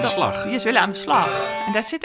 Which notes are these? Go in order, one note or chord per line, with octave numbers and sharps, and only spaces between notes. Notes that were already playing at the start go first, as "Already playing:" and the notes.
Already playing: G3
F3
G3
A3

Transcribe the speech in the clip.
de slag. Ja, ze willen aan de slag. En daar zit